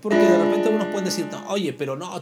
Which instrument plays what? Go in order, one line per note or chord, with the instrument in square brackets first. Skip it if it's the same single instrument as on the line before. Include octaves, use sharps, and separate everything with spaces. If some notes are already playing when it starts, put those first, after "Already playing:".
[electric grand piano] G#3 D4 [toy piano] F4 E5